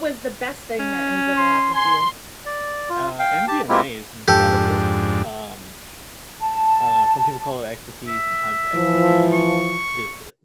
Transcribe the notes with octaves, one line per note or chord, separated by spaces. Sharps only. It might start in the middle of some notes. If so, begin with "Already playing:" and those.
C#4
C6
G#5 C6
D5
F4
F5 G5
G4 A5
G#3 A#3 C4 E4 F4 G4
F2 G#2 D4 G4 A4
A5
E5
E3 F3
C#6